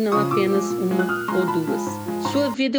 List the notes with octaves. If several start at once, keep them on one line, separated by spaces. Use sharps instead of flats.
C#3 F3 C#6 D#6
A#2 D6 E6
F3 G#3
A#2
F3 G#3
F#6
A#2 D#6 F6
F3 G#3 A#5 C6
A#2 A5 B5
F3 G#3
G#2
F3 G#3
G#2 A#5 C6